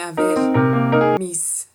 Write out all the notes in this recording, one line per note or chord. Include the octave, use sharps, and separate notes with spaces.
D#4 A#4
C4
C3 A#4
A#3
D#4 A#4
G#4